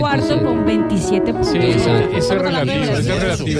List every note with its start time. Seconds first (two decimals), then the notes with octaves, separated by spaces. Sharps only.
0.09 G#3 D#4
0.21 E4
0.32 C#3 D#4
0.44 E4
0.55 G#3 D#4
0.66 E4
0.77 A#2 D#4
1.01 F#3 F#4
1.13 E4
1.23 A#2 D#4
1.35 F#4
1.46 F#3 G#4
1.58 F#4
1.68 A#2 E4
1.85 A#4
1.91 F#3 G#4
2.14 A#2 B4
2.30 C#5